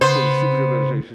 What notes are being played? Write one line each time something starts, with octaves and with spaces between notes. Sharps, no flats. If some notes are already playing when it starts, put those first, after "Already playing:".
C#3 B3 C5